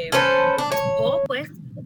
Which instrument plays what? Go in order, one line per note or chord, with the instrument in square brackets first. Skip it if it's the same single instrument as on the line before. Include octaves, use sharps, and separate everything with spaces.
[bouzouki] C#4 A4 B4 C5
D4
C#5